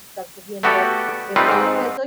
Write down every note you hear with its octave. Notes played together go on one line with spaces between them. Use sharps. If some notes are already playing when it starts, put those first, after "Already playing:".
A3 B3 F#4 G4 A4 D5
G3 A3 C4 D#4 F4 B4
G#2 C4